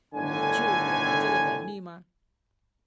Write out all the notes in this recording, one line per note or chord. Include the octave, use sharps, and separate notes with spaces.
G1 A2 D3 D#3 G#5